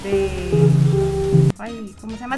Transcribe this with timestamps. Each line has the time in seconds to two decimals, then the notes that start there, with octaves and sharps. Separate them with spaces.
0.12 C#2 G4
0.52 C#3 E3 G#4
0.93 C#2 G4
1.32 C#3 E3